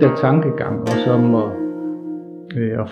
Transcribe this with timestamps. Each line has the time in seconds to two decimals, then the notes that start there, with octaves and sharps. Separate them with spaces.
0.02 B1 D#3 A#4
0.87 F3 A#3 D#4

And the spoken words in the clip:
der tankegang, også om at, øh, at